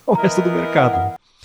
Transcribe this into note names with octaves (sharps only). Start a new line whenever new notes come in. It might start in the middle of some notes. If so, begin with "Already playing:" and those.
E3 B3 E4 A#4 D#5 A#5
F#5
F#5